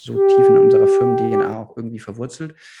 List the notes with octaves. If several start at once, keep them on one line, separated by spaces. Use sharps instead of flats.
G4
G4